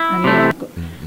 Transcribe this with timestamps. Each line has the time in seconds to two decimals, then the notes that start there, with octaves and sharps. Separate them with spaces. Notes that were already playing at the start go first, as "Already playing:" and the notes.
Already playing: E4
0.24 C3 A3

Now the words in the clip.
何にもなく、うんう